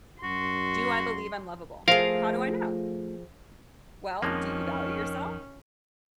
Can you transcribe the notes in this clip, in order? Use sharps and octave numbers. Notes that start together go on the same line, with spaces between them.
F#2 F#4 C6
F3 A3 F4 G#4 A#4 F5
F2 D#3 F3 G#3 A#3 C#4